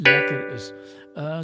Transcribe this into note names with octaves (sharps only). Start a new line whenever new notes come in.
D4 G4 B4 C#5